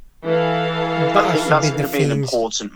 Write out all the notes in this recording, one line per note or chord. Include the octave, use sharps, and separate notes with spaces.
E3 A4 F5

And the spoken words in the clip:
that I think that's going to be an important